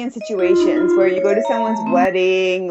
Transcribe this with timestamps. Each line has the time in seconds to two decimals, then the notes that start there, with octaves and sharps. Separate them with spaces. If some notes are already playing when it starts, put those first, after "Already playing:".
0.21 D#5
0.39 F4
0.59 D#4
0.77 F4
1.01 C#5
1.29 E5
1.45 A#5
1.68 A3
1.87 C4